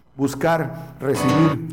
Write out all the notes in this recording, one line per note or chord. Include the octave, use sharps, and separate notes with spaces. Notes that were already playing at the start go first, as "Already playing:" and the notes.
F#2 B3 D4 E4 C#5
G2 D#3 F#3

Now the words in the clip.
Buscar recibir